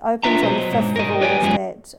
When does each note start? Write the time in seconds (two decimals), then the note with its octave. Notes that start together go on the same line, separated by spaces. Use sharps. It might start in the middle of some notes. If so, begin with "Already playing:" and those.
0.23 D4 F4 B4 E5 A#5
0.42 B2 F#3 C5 D#5
0.73 G#2
0.96 A#4 D#5
1.21 G4 B4 C#5 D5 G5 G#5
1.42 F#2 F3 G#3 C#4 F#4 G#4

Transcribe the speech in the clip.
Opens on the fifth of August at